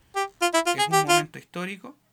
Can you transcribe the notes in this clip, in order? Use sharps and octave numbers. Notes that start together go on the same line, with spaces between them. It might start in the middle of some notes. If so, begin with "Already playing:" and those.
G4
F4
E4
F4
G#4
G4
F4